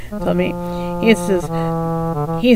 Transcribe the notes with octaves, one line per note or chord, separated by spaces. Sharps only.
G#3
F3
E3
F3
D3
E3
D3
E3